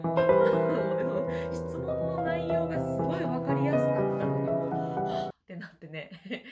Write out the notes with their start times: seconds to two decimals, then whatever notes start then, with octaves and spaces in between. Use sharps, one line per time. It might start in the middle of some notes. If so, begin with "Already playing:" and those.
0.04 E3
0.17 C5
0.29 G3 B4
0.41 A#4
0.53 E3
0.78 G3 C5
1.03 E3
1.14 C#5
1.27 E2
1.51 E2
1.77 C3
1.88 D#5
2.01 E3
2.18 F5
2.26 E2 E5
2.50 E3 E5
2.75 C3
2.99 E3
3.24 E3
3.49 C#3
3.73 B3 D#5
3.98 G3
4.22 C#3
4.47 C#3 E5
4.72 E3 F#5
4.97 G3 F#5
5.11 E5